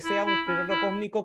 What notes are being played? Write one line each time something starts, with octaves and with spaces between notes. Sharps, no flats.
E4
E4
C#4
E4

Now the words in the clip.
sea un guerrero cósmico